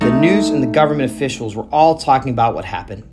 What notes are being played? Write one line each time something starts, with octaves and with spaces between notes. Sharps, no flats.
A3 D#4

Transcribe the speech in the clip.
The news and the government officials were all talking about what happened.